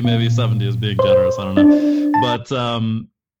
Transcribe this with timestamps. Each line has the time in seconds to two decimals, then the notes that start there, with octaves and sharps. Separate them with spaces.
0.05 A#2
0.99 C5
1.57 D4
2.14 A5